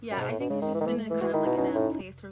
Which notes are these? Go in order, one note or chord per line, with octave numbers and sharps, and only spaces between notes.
F#2
G#2
A2
B2
C#3 G#3
D#3
E3
D#3
E3 A3
E3
E3 F#4
D#3 E4
B2 D#4
B2 C#4
A2